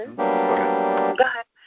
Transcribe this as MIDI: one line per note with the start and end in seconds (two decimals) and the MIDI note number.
0.18 1.11 54
0.18 1.11 55
0.18 1.11 58
0.18 1.11 59
0.18 1.11 62
0.18 1.11 67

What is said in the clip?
Mm-hmm. Go ahead. Go ahead.